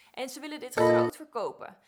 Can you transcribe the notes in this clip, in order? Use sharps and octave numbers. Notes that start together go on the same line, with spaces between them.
A#2 A4 D#5 B5